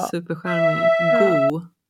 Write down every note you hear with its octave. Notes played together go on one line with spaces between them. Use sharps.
E5